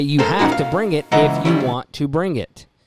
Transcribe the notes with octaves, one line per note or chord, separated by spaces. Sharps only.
A4 A#4 C5 G5
C#4 D#4 F#4 A#4
F5
C#2 E3 E4 D#5 F#5 A#5
E3 G3 C#4 E4
C#2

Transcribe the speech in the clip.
you have to bring it if you want to bring it.